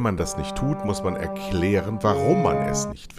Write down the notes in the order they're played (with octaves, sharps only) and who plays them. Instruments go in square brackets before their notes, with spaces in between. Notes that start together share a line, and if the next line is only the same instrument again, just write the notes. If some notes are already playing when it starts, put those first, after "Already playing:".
[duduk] G3
[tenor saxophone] C#3
[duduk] G#3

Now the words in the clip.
man das nicht tut, muss man erklären, warum man es nicht